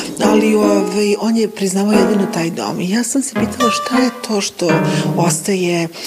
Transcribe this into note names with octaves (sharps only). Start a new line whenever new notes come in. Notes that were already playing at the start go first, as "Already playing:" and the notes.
A3 B3 D4
B3 D#4
G#4
A1 G#3 A#3 G#4 A#4 B4
F2 B2 G#3
D5 A#6
A#3 C4 B4
D3 D#3 F#3 G3 D#4